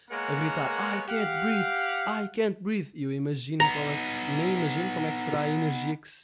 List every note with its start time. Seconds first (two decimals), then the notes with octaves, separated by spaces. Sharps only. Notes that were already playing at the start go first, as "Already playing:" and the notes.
0.11 G#3 A#3 B3 A#4 C#5 F#5
1.07 G4 F5 F#5
3.60 B3 D#4 A#5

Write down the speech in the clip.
a gritar I can't breathe, I can't breathe. E eu imagino qual é, nem imagino como é que será a energia que se